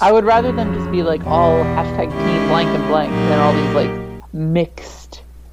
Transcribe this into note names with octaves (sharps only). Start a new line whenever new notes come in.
F2 C#3 F#3
E2 B2 G3
D#3 G#3 C#4 E4 G4
A#2 F#3 A#3 D#4 G4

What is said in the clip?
I would rather them just be like all hashtag team blank and blank than all these like mixed.